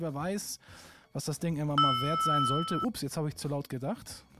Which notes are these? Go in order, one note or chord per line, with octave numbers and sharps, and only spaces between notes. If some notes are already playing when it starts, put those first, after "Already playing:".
E6